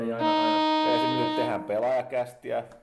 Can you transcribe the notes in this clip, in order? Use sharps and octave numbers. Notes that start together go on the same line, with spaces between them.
D#4